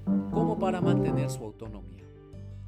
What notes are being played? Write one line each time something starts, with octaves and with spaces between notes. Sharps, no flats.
G2
E3 B3
D2
C3 G3 D4 G4
C3